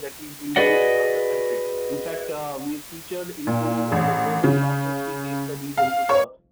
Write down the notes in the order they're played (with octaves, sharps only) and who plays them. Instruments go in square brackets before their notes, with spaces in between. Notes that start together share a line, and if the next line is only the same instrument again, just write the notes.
[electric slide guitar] F#4 G#4 B4 D5 D#5 F#5
[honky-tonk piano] A#2
A1
C#3
F5
C#5